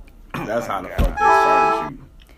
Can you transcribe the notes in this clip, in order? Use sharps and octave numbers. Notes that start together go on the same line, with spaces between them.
E4 G4 A4 G#5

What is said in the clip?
Oh That's how the fuck they started shooting.